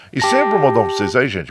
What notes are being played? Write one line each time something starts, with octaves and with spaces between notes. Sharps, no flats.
G4 A5 A#6